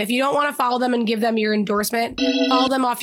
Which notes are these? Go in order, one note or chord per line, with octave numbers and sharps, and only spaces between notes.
C4 C#4 B4 E5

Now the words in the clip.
If you don't want to follow them and give them your endorsement, follow them off